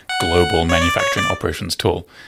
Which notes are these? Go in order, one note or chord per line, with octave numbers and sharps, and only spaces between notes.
F#5
C#5
D5
C#5
D5